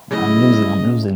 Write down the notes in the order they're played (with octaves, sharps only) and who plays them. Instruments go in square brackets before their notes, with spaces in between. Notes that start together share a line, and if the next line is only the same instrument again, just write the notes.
[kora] C#3 [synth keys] F#3 A3 [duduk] E4 [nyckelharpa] D#5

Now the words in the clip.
I'm losing. I'm losing